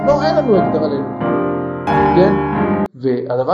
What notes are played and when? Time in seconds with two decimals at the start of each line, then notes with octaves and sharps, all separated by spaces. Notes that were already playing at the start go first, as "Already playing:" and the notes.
Already playing: D#2 D3 G#3 D#4 F5
0.21 G5
0.54 C2 A#2 G#3 C4 D#4 F5
1.20 F2 C3 F3 A#3 D4
1.86 D#2 D3 G3 A#3 G#5
2.53 G2 F3 G#3 D#4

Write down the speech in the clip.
לא, אין לנו הגדרה לאלוקות, כן? והדבר